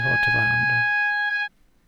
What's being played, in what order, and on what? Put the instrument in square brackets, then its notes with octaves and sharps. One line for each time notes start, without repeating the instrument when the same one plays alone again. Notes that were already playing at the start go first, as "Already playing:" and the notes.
Already playing: [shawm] G#5
G#5